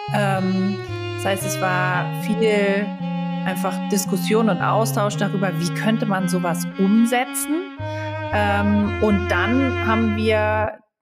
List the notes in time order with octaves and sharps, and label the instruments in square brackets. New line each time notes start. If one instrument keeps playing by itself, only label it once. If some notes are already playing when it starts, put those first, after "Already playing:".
Already playing: [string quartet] G#4
[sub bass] C#3
[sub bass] A#2 [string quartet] F#4
[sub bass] G#2 [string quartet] F4
[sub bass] C3 [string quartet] D#4
[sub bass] C#3
[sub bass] D#3 [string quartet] C#4
[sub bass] F3
F#3
[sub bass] F3 [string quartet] C#4
[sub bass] F#3
[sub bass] F3 [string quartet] C4
[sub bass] C#3
[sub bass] D#3 [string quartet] C#4
[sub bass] D#3
[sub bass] F3 [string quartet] C4
[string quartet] C#4
C#4
[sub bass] G#2 [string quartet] D#4
[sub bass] F#2
[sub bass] F#2 [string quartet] F4
[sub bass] F2
F2
F#2